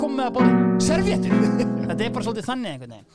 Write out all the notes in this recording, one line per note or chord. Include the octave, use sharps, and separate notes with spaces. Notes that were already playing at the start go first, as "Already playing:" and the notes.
Already playing: A#3 C#4 E4 G4
A#2 F#3 B3
B2 G#3 C4 E4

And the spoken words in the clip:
koma með að borðinu? Servéttur! Þetta er bara svolítið þannig einhvern veginn.